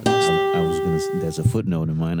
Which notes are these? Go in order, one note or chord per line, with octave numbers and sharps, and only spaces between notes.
G4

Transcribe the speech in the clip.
on my I, stuff. I was gonna. There's a footnote in mine.